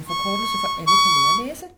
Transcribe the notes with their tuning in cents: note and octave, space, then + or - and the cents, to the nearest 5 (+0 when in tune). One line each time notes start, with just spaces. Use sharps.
C#6 -10
C#6 +25